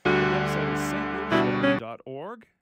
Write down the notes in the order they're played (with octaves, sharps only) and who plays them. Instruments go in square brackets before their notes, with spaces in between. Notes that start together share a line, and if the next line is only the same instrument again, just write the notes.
[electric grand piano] D2 D3 G3 [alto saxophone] F#4
[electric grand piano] B2 G3 D4 F#4 [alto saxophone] E4
[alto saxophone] C#4